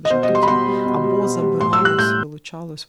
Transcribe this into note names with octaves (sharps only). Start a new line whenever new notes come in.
D#5
B2 C5
D#5
G3
C6
B5
B2 C6
G3
B2
G3
B2
G3
A2 C6
E6
G3
F#6
A2 G6